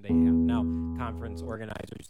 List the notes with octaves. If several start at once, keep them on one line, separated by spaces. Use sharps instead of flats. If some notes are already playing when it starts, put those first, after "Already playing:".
E2